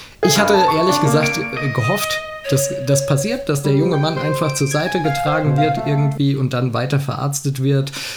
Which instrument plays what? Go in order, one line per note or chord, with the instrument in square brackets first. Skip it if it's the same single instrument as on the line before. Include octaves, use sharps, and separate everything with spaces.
[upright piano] G#4
G2
A5
C#6
D4
A#3
D7
[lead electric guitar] D#5
[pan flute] C#5
[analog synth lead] G3
G5
C5
D7
G#6
G#5
F5
C5
B2
F5
A3